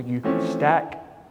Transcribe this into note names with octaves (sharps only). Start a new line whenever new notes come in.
E3 F3 A3 C4 C#4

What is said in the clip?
you stack